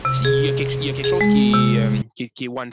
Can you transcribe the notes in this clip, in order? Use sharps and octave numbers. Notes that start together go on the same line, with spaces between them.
C3
G#4
G#4
G#3
C3